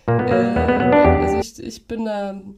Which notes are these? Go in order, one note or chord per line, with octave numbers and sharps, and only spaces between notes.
A#2 A#3
B3
F#3 A#3
E2 B3
B3
B2 F#3 B3
D4
E2 G4